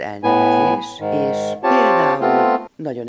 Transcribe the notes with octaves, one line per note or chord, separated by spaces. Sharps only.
A2 B3 G#5
G#2 D#3
C4 F4 G4 C#5 A5
A3 B3 C4 F4